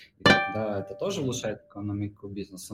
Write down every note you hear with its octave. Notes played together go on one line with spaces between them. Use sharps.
D5 G5